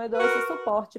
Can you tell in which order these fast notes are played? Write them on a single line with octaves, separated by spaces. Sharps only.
B4 F#4 A#4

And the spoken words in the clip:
eu dou esse suporte